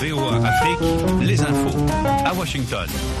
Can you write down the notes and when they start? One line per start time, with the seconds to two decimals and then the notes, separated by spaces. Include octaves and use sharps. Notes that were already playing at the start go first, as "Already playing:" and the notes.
0.18 D#4
0.31 A#2
0.45 F#5
0.61 A#4
0.80 E3
1.04 F#3
1.22 A#1
1.38 D3
1.51 C#3
1.75 D3
1.89 D#4
2.05 C#4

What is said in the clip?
VOA Afrique, les infos. À Washington.